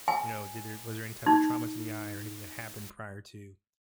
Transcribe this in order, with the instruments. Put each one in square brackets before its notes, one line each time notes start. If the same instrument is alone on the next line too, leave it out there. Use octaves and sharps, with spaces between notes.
[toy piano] G#5
D#4